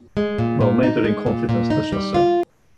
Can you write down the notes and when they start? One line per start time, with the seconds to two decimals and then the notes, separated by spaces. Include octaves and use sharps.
0.17 G#3
0.38 A#2
0.61 A#2
0.83 D#4
1.04 G#3
1.26 A#2
1.49 A#2
1.70 D#4
1.92 G3
2.14 F4